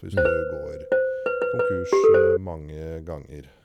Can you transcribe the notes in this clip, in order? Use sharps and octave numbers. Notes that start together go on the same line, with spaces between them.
C5
B4
C5
B4
B4
B4
G4
A4
C5